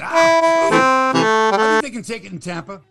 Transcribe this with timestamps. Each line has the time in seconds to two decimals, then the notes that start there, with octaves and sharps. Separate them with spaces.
0.13 E4
0.42 E4
0.71 E3 A3 C4
1.14 C3 E3 A3
1.51 G3
1.57 A3